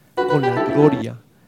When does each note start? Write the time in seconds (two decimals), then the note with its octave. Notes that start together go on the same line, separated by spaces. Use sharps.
0.17 F#4 B4
0.30 B4
0.43 G4
0.56 E4 A4
0.69 E4
0.82 C#4 A4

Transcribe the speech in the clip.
con la gloria